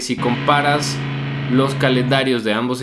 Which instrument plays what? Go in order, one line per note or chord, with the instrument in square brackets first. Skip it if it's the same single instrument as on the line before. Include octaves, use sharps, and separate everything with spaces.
[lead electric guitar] C#3 A3